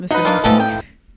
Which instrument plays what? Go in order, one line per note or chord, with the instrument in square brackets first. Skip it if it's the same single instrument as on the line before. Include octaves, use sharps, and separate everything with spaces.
[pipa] F#3 [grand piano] D#4 B4
[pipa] A#3 D4 F4
[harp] A2 [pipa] E3 F3 A4
[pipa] G5